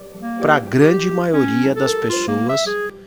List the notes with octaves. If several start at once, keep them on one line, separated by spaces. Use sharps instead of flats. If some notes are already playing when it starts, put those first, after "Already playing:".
A#3
G4
C#4
A4
F4
A#3
E5
G#4